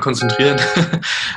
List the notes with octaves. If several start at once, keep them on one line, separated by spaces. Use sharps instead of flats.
G#4 C5 F#5 G#5 F6 G6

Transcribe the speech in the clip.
konzentrieren.